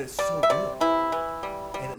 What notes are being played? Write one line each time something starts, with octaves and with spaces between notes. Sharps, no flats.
G3 D5
E5
C3 D5
E3 E4
E3
G3
G3